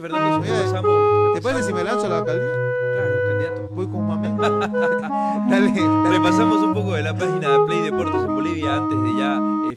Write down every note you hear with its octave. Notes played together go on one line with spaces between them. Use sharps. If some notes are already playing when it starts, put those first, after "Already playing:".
D#3 D#4
G#2
F#4
G#2
G#2 G#4
G#2
G#2
G#3 B4
G#4
G#3
G#4
B2
G#4
B2 B4
B2
B2
G#2
G#2
G#2
G#2
G#3
G#2
G#3 G#4
G#3
B4
G#3
G#3 C#4
G#3
B3
G#3
G#2 D#4
G#2
F#3
F#3
G#2
F#3
D#3 F#4
D#3 G#4
G#3 G#4
F#2 F#4
D#4
G#3 F#4
D#4
F#2
G#2 D#4
G#2
G#3
G#3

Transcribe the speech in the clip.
Fernando, si a- repasamos, ¿Te repasamos- parece si me lanzo a la alcaldía? Claro, candidato. ¿Voy con Mamén o...? dale, dale. Repasamos un poco de la página de Play Deportes en Bolivia antes de ya eh,